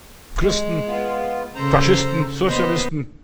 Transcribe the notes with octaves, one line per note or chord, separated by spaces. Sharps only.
G#3
B3 F4
C#3 A4 C5 A#5
B3 C5 D#5